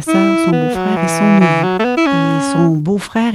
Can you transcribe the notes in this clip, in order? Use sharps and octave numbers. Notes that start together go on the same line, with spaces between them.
E4
B3
F#3
E3
E3
F#3
A3
B3
E4
C#4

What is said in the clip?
sœur, son beau-frère et son neveu. Et son beau-frère